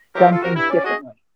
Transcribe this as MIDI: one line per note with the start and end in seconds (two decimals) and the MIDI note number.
0.16 0.28 52
0.16 0.28 54
0.16 0.28 55
0.16 0.28 60
0.16 0.28 67
0.16 0.28 70
0.31 0.40 65
0.31 0.40 69
0.42 0.51 60
0.42 0.51 66
0.42 0.51 67
0.42 0.51 70
0.55 0.67 43
0.55 0.67 64
0.70 0.81 61
0.70 0.81 74
0.84 0.94 66
0.84 0.94 68
0.84 0.94 75